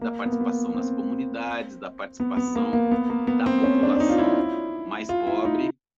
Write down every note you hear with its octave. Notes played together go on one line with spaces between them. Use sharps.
A#3
B3
A#3
B3
C4
B3
B3
A#3
A#3
B3
A#3
B3
C4
C#4
D4
D4
D#4
F4
E4
F4
E4
D#4